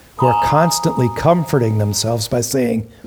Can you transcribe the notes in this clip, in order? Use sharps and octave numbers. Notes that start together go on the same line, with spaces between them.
G#5 A#5 B5 D#6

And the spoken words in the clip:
who are constantly comforting themselves by saying,